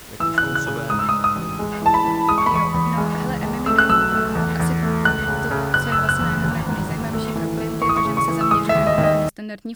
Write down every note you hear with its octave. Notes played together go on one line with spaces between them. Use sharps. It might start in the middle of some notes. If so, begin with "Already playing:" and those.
E3 E6
F#6
C#3
F#6
C#3
G#2 D#6
E6
D#6
G#2
D#6
A1
G#3
E3 A5
B5
E3
G#3 D#6
C#6
B5
E2 C#6
E2
G#3
C#2
G#3
A3 E6
F#6
B1 E6
A3
E2
E2
A3
C#2 F#6
C#3
C#3
F#1 F#6
E6
F#1
F#6
E2
G#1
G#2
G#1
A3
E3
A3
E3 C#6
D#6
C#6
C#3
C#6
E3
E6
G#3 D#6
E5
D#2
D#5
D#3
D#5